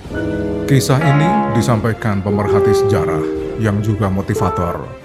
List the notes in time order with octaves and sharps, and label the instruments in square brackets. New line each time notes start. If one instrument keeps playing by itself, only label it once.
[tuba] E2 [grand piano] G#2 D#4 F#6
[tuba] C#2 [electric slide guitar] G#3 C#4 [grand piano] F5 E6
[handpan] G#4
G4
D#3
A4